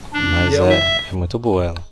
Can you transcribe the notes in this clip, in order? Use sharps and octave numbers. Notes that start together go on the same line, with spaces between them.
D4
E5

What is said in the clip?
Mas é, é, o, é, muito boa ela.